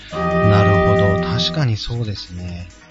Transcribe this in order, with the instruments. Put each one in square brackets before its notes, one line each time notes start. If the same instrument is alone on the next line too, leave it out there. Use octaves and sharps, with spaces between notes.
[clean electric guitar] E2 F3 [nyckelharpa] G4 [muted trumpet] D#5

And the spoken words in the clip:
なるほど。確かにそうですね。